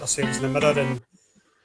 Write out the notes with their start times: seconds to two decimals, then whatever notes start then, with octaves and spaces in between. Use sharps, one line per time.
0.23 A3 C4 F#4 A4
0.39 C4
0.61 D#2 G#3 C4 F#4 G#4 A4
0.75 A#3 B3 C#4 G4